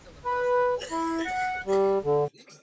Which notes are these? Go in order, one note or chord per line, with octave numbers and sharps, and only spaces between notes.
B4
E4
F#5
G3
D3